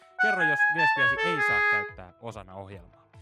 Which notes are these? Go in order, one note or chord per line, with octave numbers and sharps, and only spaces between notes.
F#5
G#5
G#5
A5
C#5
A4
G#4